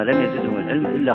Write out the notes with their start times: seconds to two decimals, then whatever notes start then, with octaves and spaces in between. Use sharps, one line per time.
0.12 E3 C4 C5
0.36 G3 B3
0.58 E3
0.82 G3 B3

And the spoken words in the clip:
لم يزدهم العلم إلا